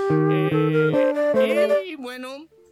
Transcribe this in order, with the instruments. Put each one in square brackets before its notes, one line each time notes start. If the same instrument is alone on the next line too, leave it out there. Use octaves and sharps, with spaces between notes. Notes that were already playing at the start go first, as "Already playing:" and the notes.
Already playing: [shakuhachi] G4
[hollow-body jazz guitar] D#3
[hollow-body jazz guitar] D#3 [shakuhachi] A4
[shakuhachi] A#4
[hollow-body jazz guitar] D4 [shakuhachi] C5
[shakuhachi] D5
[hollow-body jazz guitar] A3 [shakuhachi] C5
[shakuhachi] C5
D5
D5